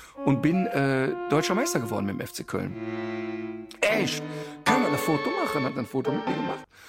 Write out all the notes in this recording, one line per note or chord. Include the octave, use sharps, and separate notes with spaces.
C#4
F5
F4
A2 E4 F4
D3 D#3 B3
G#3 B3 D4 A4 C#5 C#6
A4 A#4 D5 G5
D#3 C4 A5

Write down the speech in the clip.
und bin äh, deutscher Meister geworden mit dem FC Köln. Echt? Können wir ein Foto machen? Hat ein Foto mit mir gemacht.